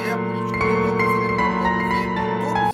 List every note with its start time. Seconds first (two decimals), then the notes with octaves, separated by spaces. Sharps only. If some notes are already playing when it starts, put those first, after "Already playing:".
Already playing: A#2 F#3 A3 C6 C7
0.54 C7
0.61 A#2 F#3 A3 C#6 C#7
0.99 C6 C7
1.29 C7
1.38 A#2 F#3 A3 B5 B6
1.65 A#5 A#6
1.80 C7
1.91 B5 B6
2.16 A#2 F#3 A3 A5 A6
2.55 G#5 G#6